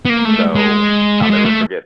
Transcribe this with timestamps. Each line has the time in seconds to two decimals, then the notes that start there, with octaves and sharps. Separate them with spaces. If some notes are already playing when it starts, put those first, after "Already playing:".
0.05 B3
0.10 A#3
0.25 A3
0.55 G#3
1.22 A3
1.30 G#3
1.45 A3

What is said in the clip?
Mm-hmm. So I'll never forget